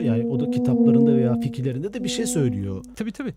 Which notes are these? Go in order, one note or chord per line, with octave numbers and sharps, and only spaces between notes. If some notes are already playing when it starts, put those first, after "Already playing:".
Already playing: A#3
B3
A#3
B3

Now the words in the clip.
Yani o da kitaplarında veya fikirlerinde de bir şey söylüyor. Tabii tabii.